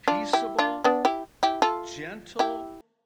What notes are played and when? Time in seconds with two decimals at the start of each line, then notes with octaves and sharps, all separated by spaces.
0.08 D4 F4
0.33 E4 G4
0.59 D4 F4
0.84 B3 D4
1.05 E4 G4
1.43 E4 G4
1.62 F4 A4
2.39 E4 G4